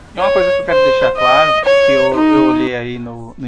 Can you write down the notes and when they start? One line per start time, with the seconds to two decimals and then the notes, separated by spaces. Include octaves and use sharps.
0.20 C#5
0.70 C5
1.17 D#5
1.65 C#5
2.15 D#4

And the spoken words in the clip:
E uma coisa que eu quero deixar claro, que eu, eu olhei aí no, no